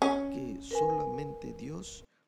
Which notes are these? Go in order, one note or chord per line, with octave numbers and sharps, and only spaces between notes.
C#4
A#4 B4 G#5